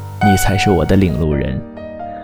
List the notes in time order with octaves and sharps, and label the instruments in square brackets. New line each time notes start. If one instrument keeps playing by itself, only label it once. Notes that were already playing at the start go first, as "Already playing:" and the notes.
[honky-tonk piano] F#5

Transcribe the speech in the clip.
你才是我的领路人。